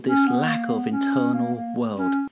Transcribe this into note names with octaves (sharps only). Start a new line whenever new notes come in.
C#4
B3
A#3
B3
C#4
A#3
A#3
C#4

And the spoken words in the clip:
this lack of internal world,